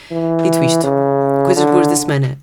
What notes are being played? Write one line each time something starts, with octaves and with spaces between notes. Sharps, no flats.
E3
C#3
D3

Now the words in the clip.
Dito isto, coisas boas da semana.